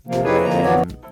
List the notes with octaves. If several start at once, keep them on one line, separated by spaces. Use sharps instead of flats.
C3 F3 A#3
D#4 E4 G4 G#4 B4 C#5
F2 D3 A#3 A#5
E3 B3 D4 F#4 C#5 D5